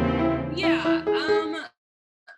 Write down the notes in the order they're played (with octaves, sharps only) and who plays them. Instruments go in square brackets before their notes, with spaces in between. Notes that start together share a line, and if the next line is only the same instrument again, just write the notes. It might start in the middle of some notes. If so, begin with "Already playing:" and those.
Already playing: [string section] D#2 C#3 E3 C4
[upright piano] E4
E4
E4
G#4
G#4